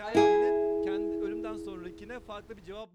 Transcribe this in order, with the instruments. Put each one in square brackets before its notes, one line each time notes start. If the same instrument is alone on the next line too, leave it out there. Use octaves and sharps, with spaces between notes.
[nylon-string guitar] E4 G#4